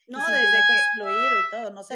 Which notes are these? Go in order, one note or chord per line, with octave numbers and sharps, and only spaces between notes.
G#5
E5